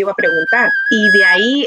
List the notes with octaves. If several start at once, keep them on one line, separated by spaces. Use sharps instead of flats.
G#6
G6
G6
G#6
G6
G#6
G#6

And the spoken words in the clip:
iba a preguntar. Y de ahí